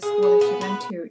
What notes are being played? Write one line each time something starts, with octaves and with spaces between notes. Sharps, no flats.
G#4
B3
B3
B4